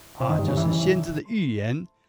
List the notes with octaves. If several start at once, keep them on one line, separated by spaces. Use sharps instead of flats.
C3
D#3
G2
C#3
E3